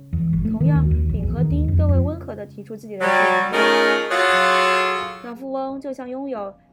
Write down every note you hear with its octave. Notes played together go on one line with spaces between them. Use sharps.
E2
G1
A3
D#3
D#2
D#2
A#1
E2
D#3
D#2
F2
F2
F#3 G3
A3 C#4 D#4 F4 G#4 A#4
F4 F#4 G#4 A4 C#5 F5